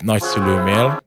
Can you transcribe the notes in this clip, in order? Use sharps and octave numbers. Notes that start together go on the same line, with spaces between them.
F3 C#4 G#4 F#5
C4 G#4 B4
E4
C#4 D4 E4 D5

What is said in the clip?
nagyszülőm él,